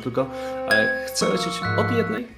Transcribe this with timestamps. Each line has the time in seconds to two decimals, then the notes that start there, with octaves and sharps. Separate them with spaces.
0.19 C4
0.71 G#6
1.21 F3 A#3 C#6 E6 C#7
1.62 G#2 F3 A#3 E6 F#6 B6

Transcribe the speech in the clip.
tylko e, chcę lecieć od jednej,